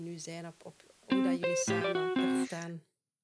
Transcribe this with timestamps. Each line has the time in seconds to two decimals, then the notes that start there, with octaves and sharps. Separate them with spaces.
1.12 C4
1.44 C5
1.68 A2 G4
1.81 G4 D5
1.95 F#4
2.16 C4 F#4